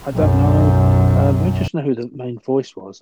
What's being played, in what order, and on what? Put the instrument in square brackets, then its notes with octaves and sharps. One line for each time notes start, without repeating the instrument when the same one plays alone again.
[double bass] B1 F#2